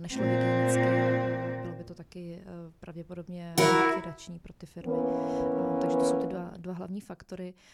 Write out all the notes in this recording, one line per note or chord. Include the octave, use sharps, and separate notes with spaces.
A#2 C4
E4 F#4 A#4
E3 A#3 B3 C#4